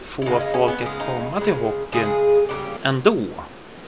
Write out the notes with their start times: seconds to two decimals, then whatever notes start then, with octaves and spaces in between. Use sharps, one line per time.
0.22 E4
0.26 C#3 G#3 D#4
0.40 D#4
0.54 C#4
0.68 B3
0.82 C#3 G#3
1.00 D#4
1.37 C#3 G#3
1.93 C#3 G#3 G#4
2.49 C#3 E3 G3 G4